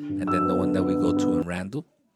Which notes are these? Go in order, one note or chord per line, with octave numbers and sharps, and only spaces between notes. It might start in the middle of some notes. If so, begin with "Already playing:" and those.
Already playing: D3
G2
D3 E6
B3
D3
B3
G2
B3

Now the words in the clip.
and then the one that we go to in Randall,